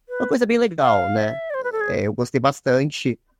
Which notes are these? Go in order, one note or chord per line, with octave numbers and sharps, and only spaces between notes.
B4
F5
E5
D5
C5
B4
A4
G#4